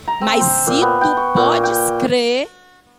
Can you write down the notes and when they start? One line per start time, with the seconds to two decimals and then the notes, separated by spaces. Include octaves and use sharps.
0.08 A#5
0.21 C4
0.41 C5
0.67 A#2
0.82 B3
1.01 G5
1.17 C#6
1.37 A#2
1.64 G5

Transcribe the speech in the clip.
Mas se tu podes crer,